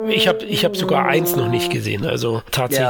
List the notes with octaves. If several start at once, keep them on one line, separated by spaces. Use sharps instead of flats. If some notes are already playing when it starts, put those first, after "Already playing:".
Already playing: A3
G#3
F#3
F3